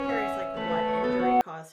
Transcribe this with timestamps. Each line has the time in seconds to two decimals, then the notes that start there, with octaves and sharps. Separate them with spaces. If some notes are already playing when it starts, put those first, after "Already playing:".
Already playing: C#4 B4 C#5
0.09 E5
0.56 A3 B4
0.71 B4
0.88 C#5
1.03 B3 A4
1.19 F#4